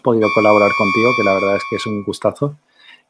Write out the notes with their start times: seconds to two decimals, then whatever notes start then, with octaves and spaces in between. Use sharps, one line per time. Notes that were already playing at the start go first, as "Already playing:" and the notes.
0.21 C#6 D6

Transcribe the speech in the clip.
podido colaborar contigo, que la verdad es que es un gustazo.